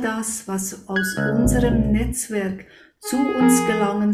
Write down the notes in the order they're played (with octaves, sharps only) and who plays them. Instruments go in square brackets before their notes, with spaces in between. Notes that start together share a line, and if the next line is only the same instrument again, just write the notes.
[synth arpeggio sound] F#6 G#6
[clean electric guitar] C#2
[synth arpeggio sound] G#1
B1
[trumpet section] G#4
[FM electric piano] F3 [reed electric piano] A#4 G#5